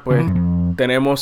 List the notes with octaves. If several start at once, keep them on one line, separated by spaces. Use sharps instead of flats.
C#3
E3
F#2
F2